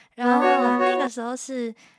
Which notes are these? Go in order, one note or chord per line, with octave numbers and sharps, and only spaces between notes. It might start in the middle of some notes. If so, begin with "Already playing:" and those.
B3
F#4 C#5
B3
F#4 C#5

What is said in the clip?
然后那个时候是